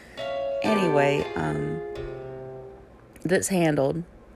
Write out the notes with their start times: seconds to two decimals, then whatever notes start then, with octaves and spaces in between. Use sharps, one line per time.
0.17 C#4 E5 F5
0.65 D#3 B3 G4 A5
1.18 F4 G4 G#4
1.95 C3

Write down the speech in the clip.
Anyway, um, that's handled